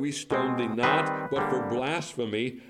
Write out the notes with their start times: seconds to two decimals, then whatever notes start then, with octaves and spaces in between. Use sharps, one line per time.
0.31 B2 G#3 C4
0.83 D#3 G3 C4 D#4 B4
1.36 D3 G3 A#3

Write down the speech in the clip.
we stone thee not, but for blasphemy,